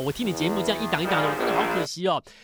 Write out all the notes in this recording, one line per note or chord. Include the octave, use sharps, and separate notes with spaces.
E2
G#2 D#3 F3 G3
A#1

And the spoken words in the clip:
我听你节目这样一档一档的，我真的好可惜哦。